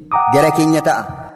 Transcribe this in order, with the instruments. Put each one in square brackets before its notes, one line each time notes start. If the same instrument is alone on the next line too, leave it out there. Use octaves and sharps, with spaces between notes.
[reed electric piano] F#5 G5 A#5 D6 D#6